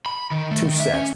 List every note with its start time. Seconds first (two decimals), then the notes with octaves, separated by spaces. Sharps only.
0.06 B5
0.31 D#3
0.51 A3
0.65 D#3
0.80 E5
0.93 C#4